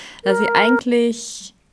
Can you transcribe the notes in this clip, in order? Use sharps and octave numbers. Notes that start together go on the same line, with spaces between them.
A#4